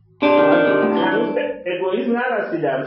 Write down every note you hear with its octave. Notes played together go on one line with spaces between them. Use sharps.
C3 D4
D#3
D#3
C3
A2
E3
E3